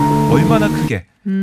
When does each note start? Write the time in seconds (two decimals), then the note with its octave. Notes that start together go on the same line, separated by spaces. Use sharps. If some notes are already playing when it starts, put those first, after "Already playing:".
Already playing: D2 D3 A3 A#5
0.10 A3
0.29 D#2
0.47 D#2
0.64 A#3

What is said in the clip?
얼마나 크게, 음.